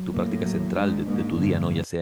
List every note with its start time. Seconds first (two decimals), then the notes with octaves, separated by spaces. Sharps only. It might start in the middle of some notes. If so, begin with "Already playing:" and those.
Already playing: F#3
0.14 A2 A#3
0.46 F#3
0.76 G#2 D4
1.08 G#2 A#3
1.39 G2 D3